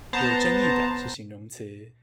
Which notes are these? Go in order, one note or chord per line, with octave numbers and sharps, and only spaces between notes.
B3 C5 A5 A#5